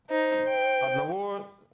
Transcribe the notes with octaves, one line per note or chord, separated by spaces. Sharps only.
D#4 C5
G5